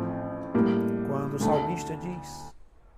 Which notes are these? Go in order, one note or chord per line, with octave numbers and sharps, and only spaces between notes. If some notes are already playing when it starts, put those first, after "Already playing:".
Already playing: A1 A2 F3 C4
A2 G3 A#3
D2 D3 A3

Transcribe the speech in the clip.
Quando o salmista diz